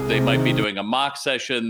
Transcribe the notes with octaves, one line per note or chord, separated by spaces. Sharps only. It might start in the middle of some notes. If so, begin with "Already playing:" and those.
Already playing: C2 G#4
C3
D#3